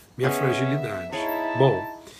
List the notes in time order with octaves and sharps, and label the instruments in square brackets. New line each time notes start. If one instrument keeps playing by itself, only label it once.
[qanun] B3 G#4 D#5 [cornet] C#4 [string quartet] E5
[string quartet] D#4 E4 [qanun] G#4 C#5 F5 [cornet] A5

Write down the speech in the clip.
minha fragilidade. Bom,